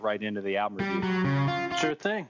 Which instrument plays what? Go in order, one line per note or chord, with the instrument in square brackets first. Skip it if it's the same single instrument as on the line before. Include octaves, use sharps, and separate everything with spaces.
[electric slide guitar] G3
F#3
C#3
F4
F4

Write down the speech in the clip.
right into the album review. Sure thing.